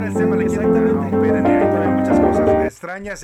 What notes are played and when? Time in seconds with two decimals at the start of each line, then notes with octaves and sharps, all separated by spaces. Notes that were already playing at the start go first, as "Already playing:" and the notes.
Already playing: G2
0.15 F3 A3 C4
0.40 D#2
0.63 F3 A3 C4
0.88 G2
1.12 G2 A3 C4
1.28 C4 D#4
1.36 G2
1.45 D4 F4
1.61 G2 D#4 G4
1.85 G2 C4 D#4
2.10 D#2 D4 F4
2.22 D#4 G4
2.34 D#2 D#4 G4
2.47 D#4 G4